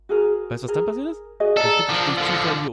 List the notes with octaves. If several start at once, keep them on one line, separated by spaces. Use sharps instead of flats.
F#4 G#4 A#4
G#4 A#4
F#4 G#4 D#5
G#4 A4 D5 A#5
F3 D4
D3 F3